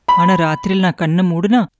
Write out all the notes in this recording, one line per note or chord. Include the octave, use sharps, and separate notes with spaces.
B5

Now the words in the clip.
ஆனா ராத்திரியில் நான் கண்ணை மூடுனா